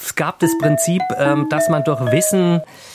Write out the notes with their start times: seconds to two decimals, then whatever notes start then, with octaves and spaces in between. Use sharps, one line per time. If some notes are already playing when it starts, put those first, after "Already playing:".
0.43 E4
0.63 E5
1.00 F#5
1.25 D#4
1.58 E5
2.07 D#5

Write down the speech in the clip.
gab das Prinzip, ähm, dass man durch Wissen